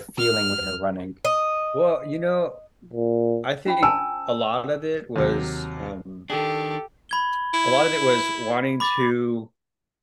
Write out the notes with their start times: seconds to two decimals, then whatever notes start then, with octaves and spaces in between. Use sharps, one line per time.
0.18 F6
1.25 D#5
2.93 A#2
3.66 C#4 F4 G5
3.83 C5 G#5 A5 E6
5.16 D#2 C3 F#3
6.30 D#3 D4 G4 A4
7.09 B5 G#6 G7
7.54 E4
8.80 B5 D6 A6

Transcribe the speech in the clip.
feeling when you're running? Well, you know, I think a lot of it was um a lot of it was wanting to